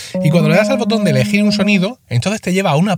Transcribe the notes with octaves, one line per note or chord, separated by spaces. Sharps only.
F#3
G#3